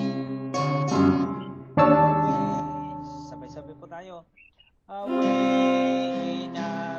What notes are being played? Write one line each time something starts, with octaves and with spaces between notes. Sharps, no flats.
D3 C#5
F#2 G3 C#4 C6
D#2 D4 C#5 A5 E6
C4 F4